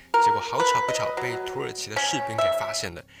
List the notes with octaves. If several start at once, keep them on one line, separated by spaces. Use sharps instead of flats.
A#4
B4
D#5
F#3
C#4
E5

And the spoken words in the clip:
结果好巧不巧被土耳其的士兵给发现了。